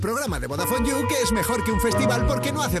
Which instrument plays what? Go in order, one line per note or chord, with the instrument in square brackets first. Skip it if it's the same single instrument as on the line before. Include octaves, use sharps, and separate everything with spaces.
[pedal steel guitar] D4 B4 [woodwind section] A#4 [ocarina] B5
[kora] B2 G#3